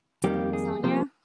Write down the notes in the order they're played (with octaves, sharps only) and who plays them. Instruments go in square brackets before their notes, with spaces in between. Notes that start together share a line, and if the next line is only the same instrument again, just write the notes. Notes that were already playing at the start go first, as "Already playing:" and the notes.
[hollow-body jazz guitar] F2 D#3 G3 A#3 G4
G#4
C3 F3 A#3 C5